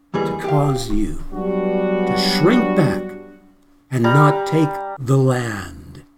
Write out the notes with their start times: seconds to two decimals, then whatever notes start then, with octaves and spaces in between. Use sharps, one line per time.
0.14 D#2 E3 G3 G#4
0.44 G4 F5
1.33 G2 F#3 G3 B3 D4 F#4
4.04 G3 A#5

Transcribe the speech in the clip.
to cause you to shrink back and not take the land